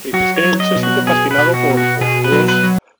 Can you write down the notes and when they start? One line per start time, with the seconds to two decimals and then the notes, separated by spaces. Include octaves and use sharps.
0.13 F#3 F#4
0.36 C#5
0.44 F#3
0.60 D#5
0.76 B2
0.83 F#4
1.07 B2 G#4
1.31 B4
1.38 B2
1.54 F#4
1.70 B2
1.77 F#4
2.01 B2 G#4
2.24 B4
2.32 F#3
2.48 B4
2.63 F#3